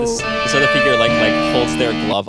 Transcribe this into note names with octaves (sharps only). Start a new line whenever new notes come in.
A4 D5 E5
A#3 D#4